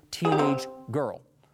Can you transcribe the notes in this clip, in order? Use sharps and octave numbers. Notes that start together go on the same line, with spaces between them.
G#4
G4
C4